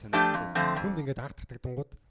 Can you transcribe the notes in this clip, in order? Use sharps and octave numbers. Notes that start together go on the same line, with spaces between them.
F3 A3 D4 G4
F2
D3 F3 A3 C4
F2